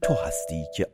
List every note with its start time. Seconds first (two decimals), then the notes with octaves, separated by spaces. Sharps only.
0.02 B4 D5 E5